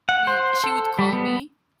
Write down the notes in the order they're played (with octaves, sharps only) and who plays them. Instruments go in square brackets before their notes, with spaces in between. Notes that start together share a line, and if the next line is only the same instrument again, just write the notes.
[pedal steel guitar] F#5
C5
A4
G3
B3